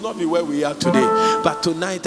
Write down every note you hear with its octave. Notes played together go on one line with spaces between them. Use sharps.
F3
A3
A4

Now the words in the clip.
not be where we are today. But tonight